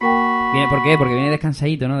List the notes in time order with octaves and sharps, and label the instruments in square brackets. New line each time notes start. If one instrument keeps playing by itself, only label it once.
[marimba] A#3 A#4 G5 [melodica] F#4 [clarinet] B5